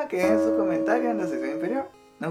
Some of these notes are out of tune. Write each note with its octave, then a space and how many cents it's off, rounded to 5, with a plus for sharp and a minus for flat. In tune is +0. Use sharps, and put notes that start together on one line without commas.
E4 -40 C#5 +0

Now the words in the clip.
a que dejen sus comentarios en la sección inferior. Nos